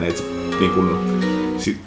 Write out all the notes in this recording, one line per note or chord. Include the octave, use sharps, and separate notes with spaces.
F2 C4 G#4 C#5 E6
F#3 A#3 B3
D#4 A#4 B4